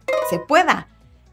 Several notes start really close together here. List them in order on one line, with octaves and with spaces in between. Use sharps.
C5 D#5 D5 B4